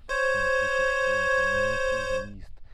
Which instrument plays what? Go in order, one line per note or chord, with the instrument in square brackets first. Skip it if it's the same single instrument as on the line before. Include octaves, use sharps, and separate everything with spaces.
[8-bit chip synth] C5 [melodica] C#5